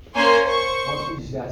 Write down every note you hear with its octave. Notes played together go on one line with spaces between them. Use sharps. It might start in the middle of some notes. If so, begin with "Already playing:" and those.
A#3 C#4 C5 C#5 G#5 C6
C5 C#6